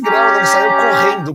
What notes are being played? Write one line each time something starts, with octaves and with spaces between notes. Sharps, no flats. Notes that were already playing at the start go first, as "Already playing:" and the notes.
C#4 G4 A#5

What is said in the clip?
grel não saiu correndo